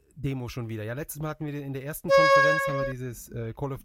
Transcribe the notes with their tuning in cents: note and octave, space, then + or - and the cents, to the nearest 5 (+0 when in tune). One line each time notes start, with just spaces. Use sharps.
C#5 -15